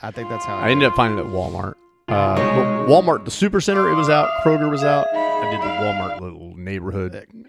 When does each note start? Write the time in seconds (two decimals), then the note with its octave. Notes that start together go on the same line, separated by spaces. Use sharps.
0.19 F4
2.08 C2 F4 G#5
2.37 B2 G3 G#3 D#4 C#5
3.71 D5 F5 C6 D6
4.08 E5 D#6
4.78 G#4 E5 F5
5.12 D#4 B5
5.62 D5 F5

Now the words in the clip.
I think that's how I, I ended up finding it at Walmart. Uh, but Walmart, the super center, it was out. Kroger was out. I did the Walmart little neighborhood,